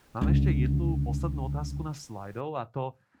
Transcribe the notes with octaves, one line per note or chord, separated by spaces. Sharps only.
C#2 D3